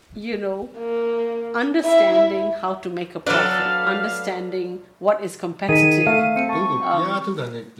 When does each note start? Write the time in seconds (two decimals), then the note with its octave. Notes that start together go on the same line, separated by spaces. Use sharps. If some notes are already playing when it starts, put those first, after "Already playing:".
0.78 A#3
1.84 E4 E5
3.26 F#3 D4 A4 B4 D5 F5
5.69 D#3 G#4 B6 D#7
6.07 A3 F5
6.36 C4 C#7
6.49 A5 C#6